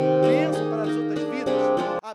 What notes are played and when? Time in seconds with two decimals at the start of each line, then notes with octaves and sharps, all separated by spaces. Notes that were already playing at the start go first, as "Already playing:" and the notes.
Already playing: C3 D#3
0.23 G3 A#3 D#4
0.53 A#3 D#4 G#4
0.84 A#3 D#4 A#4
1.16 A#3 D4 G#4
1.46 C3 G3 D4 G#4
1.77 F3 G#3 D4 F4